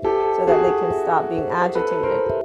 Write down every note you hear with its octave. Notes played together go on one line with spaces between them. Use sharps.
G4 A4
F#4 G#4
A4 B4
A#4 C5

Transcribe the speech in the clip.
so that they can stop being agitated.